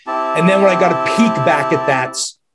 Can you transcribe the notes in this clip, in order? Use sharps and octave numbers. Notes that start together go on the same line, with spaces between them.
C4 E4 G4 A5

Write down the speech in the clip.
And then when I got a peek back at that